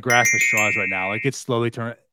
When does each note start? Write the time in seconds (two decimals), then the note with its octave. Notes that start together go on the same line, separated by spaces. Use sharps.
0.10 A#6 C7
0.25 C7 D7
0.41 C#7 D#7
0.57 D7 E7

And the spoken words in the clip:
grasp at straws right now. Like it's slowly turning.